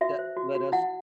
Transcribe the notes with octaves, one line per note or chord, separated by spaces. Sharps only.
F#4 E5
C5
F#4
F#4
E4 F#5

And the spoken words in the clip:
that let us